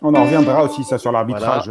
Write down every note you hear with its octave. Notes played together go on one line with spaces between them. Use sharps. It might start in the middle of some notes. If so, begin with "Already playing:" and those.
D4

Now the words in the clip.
On en reviendra aussi, ça, sur l'arbitrage.